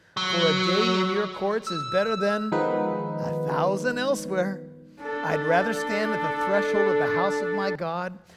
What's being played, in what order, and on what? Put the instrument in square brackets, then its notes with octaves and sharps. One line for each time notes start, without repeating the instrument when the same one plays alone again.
[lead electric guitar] F#3
[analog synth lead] E6
[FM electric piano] D#3 F3 G#3 B3 D#4 B4
[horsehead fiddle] D4 A4